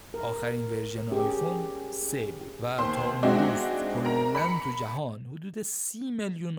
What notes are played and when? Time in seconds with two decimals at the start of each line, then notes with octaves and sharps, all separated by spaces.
0.14 A#4
1.11 C#4 G4 G#4
2.78 D#2 C5 C6
3.23 G#3 C4 D4 D#4 F#4 E5
4.05 A#4 A#5
4.35 B5 C#7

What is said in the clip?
آخرین version آیفون سه بود و تا اون روز کلا تو جهان حدود سی میلیون